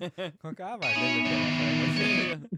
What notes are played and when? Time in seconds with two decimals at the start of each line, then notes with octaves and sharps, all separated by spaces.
0.83 C#5 G#5
0.95 B3 D#4 E5
1.26 D#3 E3
1.97 C#5 D#5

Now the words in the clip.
Kan ikke jeg være lille skeia for en gangs skyld?